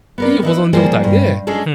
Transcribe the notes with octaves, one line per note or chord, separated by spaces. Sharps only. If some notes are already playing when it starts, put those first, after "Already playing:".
B3 A#4 D5
D#4 E4 B4
F3 G3 A#3 G#4 C5
G2
G#3 C#4 D4 G#4 A4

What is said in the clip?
いい保存状態で。